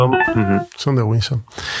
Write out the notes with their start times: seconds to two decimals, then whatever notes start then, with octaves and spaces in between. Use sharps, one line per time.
0.13 F#4
0.20 A5
0.28 E4
0.35 F4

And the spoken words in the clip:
haciendo. Son de Winson.